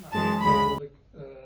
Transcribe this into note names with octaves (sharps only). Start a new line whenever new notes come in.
F#2 E3 G#3 A5
D2 C#3 G#3 B5